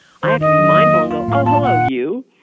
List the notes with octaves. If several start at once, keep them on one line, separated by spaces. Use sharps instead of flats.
D#3 C5
D#3 D#5
F#3
A#3
F4
F4
A2 F5
F4 A5
A#2 F#5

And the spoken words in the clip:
i have to be mindful and go oh hello you